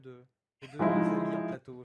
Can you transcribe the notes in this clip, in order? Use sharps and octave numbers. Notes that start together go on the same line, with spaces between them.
F3 G#3 D#4 E4